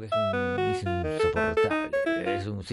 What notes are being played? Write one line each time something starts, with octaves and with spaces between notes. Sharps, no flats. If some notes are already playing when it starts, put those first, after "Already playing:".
E5
B3
F#4
F4
D#3
A4
A3
A4
D#4
C#5
E4
F4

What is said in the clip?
que es un es insoportable. Es un,